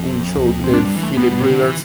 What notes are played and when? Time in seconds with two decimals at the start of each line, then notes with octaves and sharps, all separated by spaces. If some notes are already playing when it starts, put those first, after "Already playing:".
Already playing: F2
0.64 C4
0.69 A2
0.73 G2 D4
0.85 G2
0.96 E3
1.03 A3
1.17 B2 B3
1.29 G2
1.40 C3
1.50 D3
1.62 E3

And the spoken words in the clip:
un show de Philip Rivers